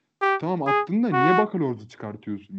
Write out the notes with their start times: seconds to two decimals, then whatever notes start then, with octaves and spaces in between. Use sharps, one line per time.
0.22 G4
0.67 G#4
1.13 F#4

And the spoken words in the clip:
Tamam attın da niye Bakalor'u çıkartıyorsun?